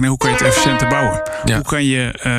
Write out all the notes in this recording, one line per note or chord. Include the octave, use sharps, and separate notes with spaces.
A4
B3
C5
D#4